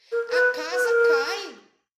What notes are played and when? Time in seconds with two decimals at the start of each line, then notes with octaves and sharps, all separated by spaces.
0.11 A#4
0.30 B4
0.71 B4
0.85 A#4